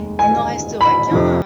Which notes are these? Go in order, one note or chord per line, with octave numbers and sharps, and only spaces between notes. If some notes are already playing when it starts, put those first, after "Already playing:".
Already playing: F1 D#2 G#3
G#5
B5
F2 C3 F3